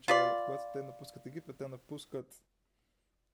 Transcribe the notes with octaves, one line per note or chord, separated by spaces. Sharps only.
F4 B4 D5